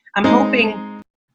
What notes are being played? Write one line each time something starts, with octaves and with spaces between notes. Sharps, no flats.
G#3 C4 D#4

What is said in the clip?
i'm hoping